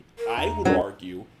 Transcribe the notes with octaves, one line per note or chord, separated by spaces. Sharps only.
A#4
E2 A#5
G2 F#3 C#4 A4 A#4 D5